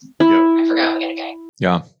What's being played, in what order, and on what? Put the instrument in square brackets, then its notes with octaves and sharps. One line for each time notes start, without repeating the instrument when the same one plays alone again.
[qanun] E4